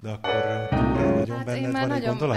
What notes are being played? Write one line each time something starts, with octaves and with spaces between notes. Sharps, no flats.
A4 B4 C#5 D5 F#5
C2 A3 D#4 D#5 G5
F#2 D#3 G#3 A3 C#4 F4